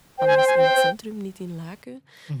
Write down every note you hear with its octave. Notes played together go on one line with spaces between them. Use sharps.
C5 G5
G#5
G5
G#5
G5